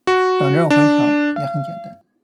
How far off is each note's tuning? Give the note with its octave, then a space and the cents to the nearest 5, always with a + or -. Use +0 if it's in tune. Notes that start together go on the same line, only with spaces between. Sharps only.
F#4 +0
D4 +0
F5 -40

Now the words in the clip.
等着回调也很简单。